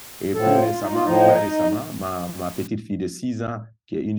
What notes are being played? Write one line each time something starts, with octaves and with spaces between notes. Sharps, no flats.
A2 F3 A4
F4
D#4
F4
A2 F3 D#4